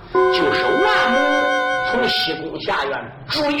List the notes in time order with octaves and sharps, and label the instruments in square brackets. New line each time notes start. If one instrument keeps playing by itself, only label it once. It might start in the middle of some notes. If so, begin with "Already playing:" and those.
[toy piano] F#4 [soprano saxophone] C5 [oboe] F#5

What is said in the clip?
就是万母从西宫下院追